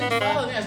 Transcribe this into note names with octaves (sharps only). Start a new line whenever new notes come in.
B3
A#3
G#3